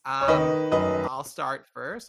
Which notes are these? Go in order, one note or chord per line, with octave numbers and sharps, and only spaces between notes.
C#5
D#3 B4 D#5
F#2 B4 D#5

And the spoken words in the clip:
Um I'll start first.